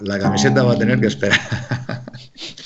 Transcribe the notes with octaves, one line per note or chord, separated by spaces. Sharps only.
C#2